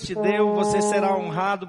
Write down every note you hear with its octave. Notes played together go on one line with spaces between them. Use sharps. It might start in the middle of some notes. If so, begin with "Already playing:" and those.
G#3